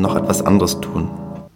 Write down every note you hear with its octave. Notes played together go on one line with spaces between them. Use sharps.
E2 G2 C#3 E3 G#3